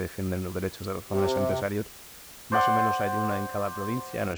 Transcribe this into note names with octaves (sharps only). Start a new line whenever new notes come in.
C3
C5 D5 F#5 C6